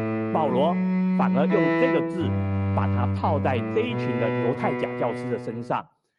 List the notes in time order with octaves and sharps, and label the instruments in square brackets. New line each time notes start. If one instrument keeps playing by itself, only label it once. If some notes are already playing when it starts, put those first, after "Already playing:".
Already playing: [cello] A2
F#3
E3
G2
G2
A2
B2
B2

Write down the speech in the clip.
保罗反而用这个字，把它套在这一群的犹太假教师的身上。